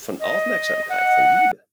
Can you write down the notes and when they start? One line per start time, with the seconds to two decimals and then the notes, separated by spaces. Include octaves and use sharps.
0.20 D#5
0.89 F#5